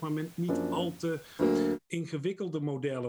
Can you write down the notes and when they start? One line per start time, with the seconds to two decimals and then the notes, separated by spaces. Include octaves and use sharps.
0.48 F#2 F3 A#3 D4
1.39 D2 D3 F#3 A#3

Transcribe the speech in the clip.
maar, met niet al te ingewikkelde modellen.